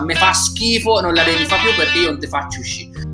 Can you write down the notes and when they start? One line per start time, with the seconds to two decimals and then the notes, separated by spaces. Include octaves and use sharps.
0.16 E4
1.17 D4
1.26 E4
1.35 D4
1.50 D4
1.59 E4
1.68 D4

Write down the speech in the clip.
mi fa schifo, non la devi fare più perché io non ti faccio uscire.